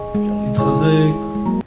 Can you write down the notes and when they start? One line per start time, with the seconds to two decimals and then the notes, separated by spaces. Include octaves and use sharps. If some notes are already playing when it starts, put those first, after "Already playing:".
Already playing: G#4 D#5 G#5 C#6
0.15 G#3
0.58 E4 G#4 C#5 G#5 C#6
1.35 G#3
1.46 F#3 A#3 A#5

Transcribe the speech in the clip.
אפשר להתחזק.